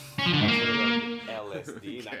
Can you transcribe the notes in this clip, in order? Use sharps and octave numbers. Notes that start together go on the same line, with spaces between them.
C#4
F3
D3
G#2
A#3